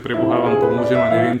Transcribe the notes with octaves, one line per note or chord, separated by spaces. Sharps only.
C3 F3 E4
F4
G#4
B4
D5
E5
A2 E3 F5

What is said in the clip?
pre Boha vám pomôžem a neviem